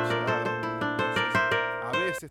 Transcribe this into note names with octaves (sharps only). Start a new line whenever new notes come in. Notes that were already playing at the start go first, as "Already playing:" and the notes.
Already playing: A#2 A3 D4 C5 E5
A#4 D5
A4 C5
A4 C5
E4
D4
A4 C5
A#4 D5
C5 E5
A#4 D5
C5